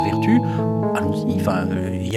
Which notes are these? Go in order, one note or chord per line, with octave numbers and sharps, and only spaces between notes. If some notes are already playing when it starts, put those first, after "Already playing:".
Already playing: D#3 E4 G#5 A5
A2
E3
A3
G#3
D#3
F#2
F#2
F#3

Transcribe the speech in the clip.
vertu allons-y. Enfin, il y